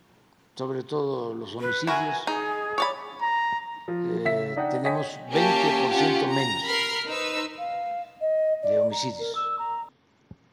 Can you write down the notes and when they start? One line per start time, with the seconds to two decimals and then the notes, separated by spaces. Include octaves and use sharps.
1.61 B4
1.87 E4 F#4 A#4 G#5
2.27 D#4 G#4
2.78 C#5 D5 B5
3.22 A#5
3.88 F3
4.25 C#3 E5 B6
4.56 D4 D#4 D#5 F#5 G5
4.84 C#5 D#5 G5 G#5 B6
5.32 A#3 C#4 G4 E5 G#5 A5
5.90 C#4 F4 G4 F#5
6.31 A#5
6.68 A#4 B5 F6 C7
7.08 D#4 B4 C5 E6
7.59 F5
8.21 D#5
8.63 D5
8.92 A#5
9.19 A#4
9.35 E6
9.59 A#5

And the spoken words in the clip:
sobre todo los homicidios. Eh, tenemos 20% menos de homicidios.